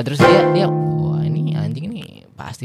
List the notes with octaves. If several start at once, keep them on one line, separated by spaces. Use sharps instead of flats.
D#3 A3 F4 B4 C5 G5